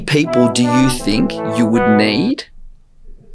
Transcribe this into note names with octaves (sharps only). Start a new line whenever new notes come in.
B2 E4
D4
A2 E3 C4
A3
B2 B3